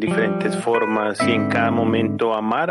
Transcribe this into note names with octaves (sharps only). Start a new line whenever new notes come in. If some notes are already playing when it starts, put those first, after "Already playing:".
F3 G3
B4
G#2 D3 C4 C#4 B4 E5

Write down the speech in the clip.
diferentes formas y en cada momento amar